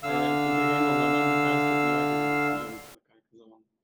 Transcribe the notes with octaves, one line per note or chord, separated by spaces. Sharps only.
D3 F5 E6